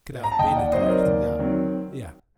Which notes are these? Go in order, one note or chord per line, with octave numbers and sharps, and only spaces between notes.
A#5
A5
D#2 D#5 G5
D5 F#5
D#3 F#3 C4 C5 D#5
D#5
A#4 D5
D#2
D#3 F#3 C4